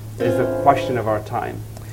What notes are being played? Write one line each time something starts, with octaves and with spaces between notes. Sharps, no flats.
D3 E3 C4 C#4 F4 C5